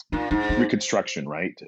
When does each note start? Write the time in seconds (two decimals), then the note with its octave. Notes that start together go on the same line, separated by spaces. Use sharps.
0.12 A#2 D#4
0.31 G#2 D#4
0.49 D#4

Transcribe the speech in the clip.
reconstruction, right?